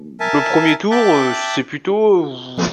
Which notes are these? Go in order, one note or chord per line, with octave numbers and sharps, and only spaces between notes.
A#4 E5 G#5 A5
E5 G5 A5 D6 F#6